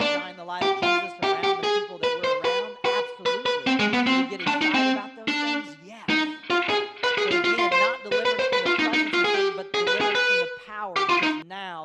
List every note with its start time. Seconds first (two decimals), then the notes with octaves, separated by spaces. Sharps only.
0.01 D4
0.62 G4
0.83 F4
1.24 G4
1.44 G4
1.63 G#4
2.04 B4
2.24 C5
2.45 B4
2.86 B4
3.26 B4
3.46 B4
3.67 C4
3.79 G#3
3.93 B3
4.07 C4
4.47 D4
4.61 D#4
4.74 C4
5.28 D4
6.10 D#4
6.50 F4
6.70 G#4
7.04 B4
7.18 G#4
7.31 F4
7.44 F4
7.59 F4
7.72 C5
8.12 B4
8.25 B4
8.39 C5
8.53 B4
8.66 F4
8.79 D#4
8.94 D#4
9.14 F4
9.24 G#4
9.34 G4
9.74 G#4
9.87 B4
10.01 G#4
10.15 B4
10.96 G4
11.09 F4
11.23 D#4